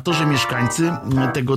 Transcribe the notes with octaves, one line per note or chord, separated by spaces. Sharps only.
C4 E4 G4 A4 C#5
F4 D5 A#5 B5 C#6 D6
A#2 D#4 G4 B5
C#3 D4 E6
C3
D#3 G3 A#3 B3 D#4 E4